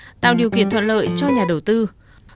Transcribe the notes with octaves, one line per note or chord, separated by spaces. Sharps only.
F3
G3
A4
F3
B4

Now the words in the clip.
tạo điều kiện thuận lợi cho nhà đầu tư.